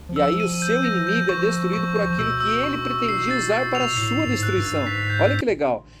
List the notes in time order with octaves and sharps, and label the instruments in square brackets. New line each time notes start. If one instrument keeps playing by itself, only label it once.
[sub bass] F3
[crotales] E6
D#7
G6
A#6
G6
[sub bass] F3 [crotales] C#6
[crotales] C#6
C#6
C#6
[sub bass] B2 [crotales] E6
[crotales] E6
C#6
C#6
C7
A6
A6
F7
[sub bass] A2 [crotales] C7
[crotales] C7
[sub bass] G#2
[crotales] F#6
[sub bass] G2
[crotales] A6
[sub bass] G#2 [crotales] B6
[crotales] G6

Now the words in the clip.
E aí o seu inimigo é destruído por aquilo que ele pretendia usar para a sua destruição. Olha que legal.